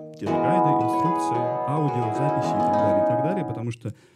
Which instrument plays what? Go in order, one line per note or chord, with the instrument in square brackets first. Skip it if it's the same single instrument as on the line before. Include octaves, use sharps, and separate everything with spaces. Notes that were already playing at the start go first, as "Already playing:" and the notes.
Already playing: [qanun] D#3 A#3
E3 G#3 B3 F#4 A#4
B4
C#5
G#4 B4
B2 F#3 B3
G#4
F#4 A#4
E4 G#4
D#4 F#4
C#4 E4
E3 G#3 B3
B3
D#4
C#4